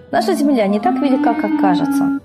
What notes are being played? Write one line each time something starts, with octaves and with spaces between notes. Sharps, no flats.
A3
G#3
A#3
C4
C4
D4
D#4
D4
C#4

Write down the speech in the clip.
Наша Земля не так велика, как кажется.